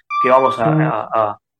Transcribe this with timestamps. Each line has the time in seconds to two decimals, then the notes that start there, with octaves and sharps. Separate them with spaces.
0.10 D6
0.65 D#3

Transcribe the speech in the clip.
Que vamos a, a-